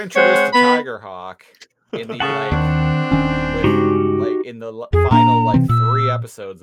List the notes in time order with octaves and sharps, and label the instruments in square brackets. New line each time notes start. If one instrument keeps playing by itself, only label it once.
[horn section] G#3 C4 C5 C#5 F#5
B3 B5
[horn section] C#3 [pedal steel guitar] F#5 A5 C#6
[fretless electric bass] D#2 [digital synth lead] D#3 [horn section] C4 D4
[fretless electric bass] D#1 D#3 [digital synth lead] C#4
[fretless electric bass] G2 C#3 G#3 [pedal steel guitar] D#4 F#4 G4
[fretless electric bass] F2 [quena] G#4
[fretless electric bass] A#2 A#3 D4 [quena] A#5
[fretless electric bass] C3 E3 C4
[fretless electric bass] A#2 [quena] E6